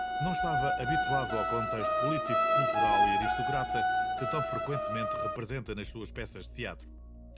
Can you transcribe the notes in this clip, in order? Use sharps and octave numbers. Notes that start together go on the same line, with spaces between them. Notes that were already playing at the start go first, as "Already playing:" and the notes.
Already playing: F#5
F#5
E5
D#5
E5
G#5
F#5
F#5
E5
D#5